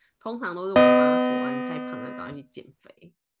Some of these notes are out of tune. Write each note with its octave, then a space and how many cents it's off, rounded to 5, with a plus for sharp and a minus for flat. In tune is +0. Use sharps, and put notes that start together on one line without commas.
B3 +35 D#5 -20